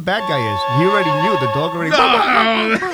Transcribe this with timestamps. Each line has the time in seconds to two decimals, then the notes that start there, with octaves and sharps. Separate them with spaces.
0.17 C#5 A5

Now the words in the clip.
bad guy is. He already knew, the dog already...